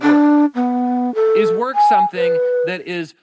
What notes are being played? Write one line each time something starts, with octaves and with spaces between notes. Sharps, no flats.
D4
B3
A4
G#5
B4